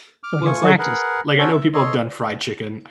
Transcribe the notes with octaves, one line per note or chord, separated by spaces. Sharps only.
D6 F6
A3 F4 G#5 C#6
G#4 A#4 B4 F#5
C#4 D4 F#4 A4 C5 C#5
E5
A4 C#5 D#5 C6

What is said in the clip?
so I can it's like- practice. like I know people have done fried chicken.